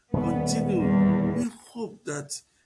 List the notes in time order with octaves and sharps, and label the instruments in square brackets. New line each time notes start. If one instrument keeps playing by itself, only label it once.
[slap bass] D#1 B2 [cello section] B3
[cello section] E2 G3